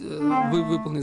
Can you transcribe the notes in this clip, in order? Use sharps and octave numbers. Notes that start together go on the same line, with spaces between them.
D4
C4
A#3
A3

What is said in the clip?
э, вы, выполнить